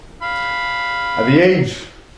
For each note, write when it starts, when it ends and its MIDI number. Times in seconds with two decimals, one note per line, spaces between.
0.22 1.35 77
0.22 1.35 83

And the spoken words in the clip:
At the age